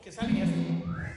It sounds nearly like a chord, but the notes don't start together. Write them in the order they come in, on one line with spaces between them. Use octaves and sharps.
A3 C4 E3 F3